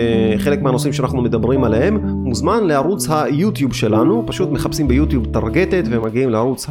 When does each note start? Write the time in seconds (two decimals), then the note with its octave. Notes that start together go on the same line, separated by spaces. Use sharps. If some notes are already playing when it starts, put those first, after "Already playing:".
Already playing: E2 B3
0.12 G3
0.61 D3
1.08 E2
1.55 D4
2.03 G3
2.49 B3
2.97 B2
3.45 B2
3.93 E4
4.40 D3
4.86 D2
5.34 E4
5.82 A3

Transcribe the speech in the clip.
חלק מהנושאים שאנחנו מדברים עליהם, מוזמן לערוץ היוטיוב שלנו, פשוט מחפשים ביוטיוב טרגטת ומגיעים לערוץ